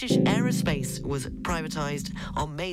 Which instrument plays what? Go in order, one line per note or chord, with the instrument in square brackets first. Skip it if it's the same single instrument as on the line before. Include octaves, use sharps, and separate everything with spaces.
[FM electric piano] C3 D#3 F#3 G#3 B3 C4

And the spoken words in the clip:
aerospace was privatised on May